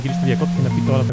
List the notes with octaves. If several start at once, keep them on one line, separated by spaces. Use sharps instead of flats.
F3
F3
F3
A2
A#3
A2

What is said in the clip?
γυρίσει στο διακόπτη και να πει τώρα τα